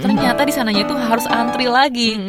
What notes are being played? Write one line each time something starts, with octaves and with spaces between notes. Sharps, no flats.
A5
D3 A3 E4 G#5
E3 B3 D4
A5
E3 B3 D4 G#5
G#5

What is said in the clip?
Ternyata di sananya tuh harus antri lagi.